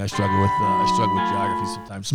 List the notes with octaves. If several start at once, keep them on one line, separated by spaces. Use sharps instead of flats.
D3 G3 B5 C6
F#3 D#4
A3 F4 G#5